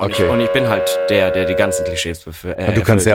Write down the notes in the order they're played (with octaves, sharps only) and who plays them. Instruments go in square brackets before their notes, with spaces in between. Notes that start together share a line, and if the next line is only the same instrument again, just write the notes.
[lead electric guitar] A#4 C#5